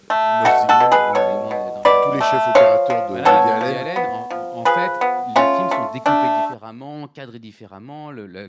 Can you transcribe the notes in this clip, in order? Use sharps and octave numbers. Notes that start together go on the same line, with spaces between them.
A3
B2 F#4 A4
F#4 A4
B2
G#4 B4
B2 A4 C#5
B2
B2 B4 D5
A3
F3 C#5 F5
F3
B3 A4 C#5
F3
B3
F3
F3 G#4 B4
B3
A3 C#4 F4
A3
A3 D4